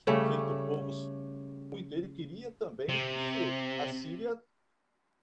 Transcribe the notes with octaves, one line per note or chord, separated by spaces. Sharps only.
C#3 G3 A3 C#4
C3